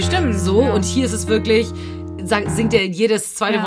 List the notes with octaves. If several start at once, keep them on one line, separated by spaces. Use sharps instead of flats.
F2
D#4
D#1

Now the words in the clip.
Stimmt, So, ja. und hier ist es wirklich, singt er jedes zweite Ja.